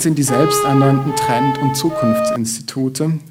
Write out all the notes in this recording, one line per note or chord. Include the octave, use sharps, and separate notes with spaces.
G#4
A4
D#5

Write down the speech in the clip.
sind die selbsternannten Trend- und Zukunftsinstitute,